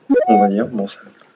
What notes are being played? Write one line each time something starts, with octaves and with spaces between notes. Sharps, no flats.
C#4
B4
D#5
F#5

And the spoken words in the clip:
on va dire. Bon, c'est un